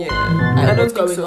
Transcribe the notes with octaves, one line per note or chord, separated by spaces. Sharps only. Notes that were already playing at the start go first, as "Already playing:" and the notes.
G#1 C6 F#6 C7
E3
G#2 B2 A6
C3
C7